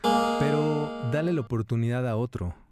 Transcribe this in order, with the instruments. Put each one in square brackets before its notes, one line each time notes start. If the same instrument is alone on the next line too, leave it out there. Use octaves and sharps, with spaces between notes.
[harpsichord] G#3 A#3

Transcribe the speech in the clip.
Pero dale la oportunidad a otro